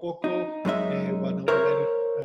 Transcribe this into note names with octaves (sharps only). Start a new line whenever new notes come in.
D#4
F#2 G#3 D#4 E5
A#4 C5 C#5 E5